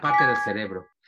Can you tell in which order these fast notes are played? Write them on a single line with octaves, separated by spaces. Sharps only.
D6 G#5 B6 G#6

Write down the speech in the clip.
parte del cerebro